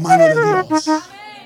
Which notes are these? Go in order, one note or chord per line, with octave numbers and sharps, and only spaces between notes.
F#5
E5
D#5
A#4
G#4
F#4
D#4
D#4